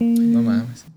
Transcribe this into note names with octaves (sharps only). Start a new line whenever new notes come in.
A#3